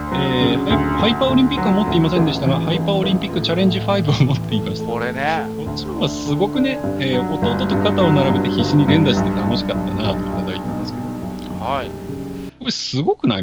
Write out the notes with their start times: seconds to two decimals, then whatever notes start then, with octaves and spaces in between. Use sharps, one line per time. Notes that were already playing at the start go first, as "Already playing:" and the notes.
Already playing: D2
0.12 F#3
0.41 C#3
0.70 D2
0.99 D2
1.29 D2
1.57 F#3
1.87 D2
2.16 A1
2.46 E3
2.74 A1
3.04 A1
3.33 A2
3.62 A2
3.91 A2
4.20 E3
4.50 A3
4.80 A3
5.09 A3
5.37 A3
5.66 D2
5.96 D3
6.26 D3
6.55 D4
6.84 G2
7.13 F#3
7.42 G1
7.72 G2
8.01 F#3
8.30 G2
8.59 G1
8.88 G2
9.17 B1
9.46 B1
9.75 B1
10.05 B1
10.33 B1
10.64 B2
10.92 B2
11.22 B1
11.51 F#1
11.80 G3
12.09 C#3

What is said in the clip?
えーハイ、ハイパーオリンピックは持っていませんでしたが、ハイパーオリンピックチャレンジ5を持っていました。これね、こっちの方がすごくね、えー弟と肩を並べて必死に連打して楽しかったなぁといただいてますけど。はい。これすごくない？